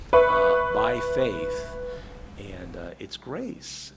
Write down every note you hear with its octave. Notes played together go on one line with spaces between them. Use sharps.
B4 E5 C#6